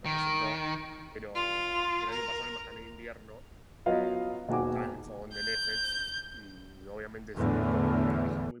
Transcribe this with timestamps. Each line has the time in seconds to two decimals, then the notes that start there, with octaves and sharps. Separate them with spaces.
0.06 D#3
1.35 F4
2.10 A#4
3.86 F#3 B3 F4 D#5 F5
4.49 E1 D#2 F#4 G#5 D6
5.35 G6
7.36 E2 A2 D3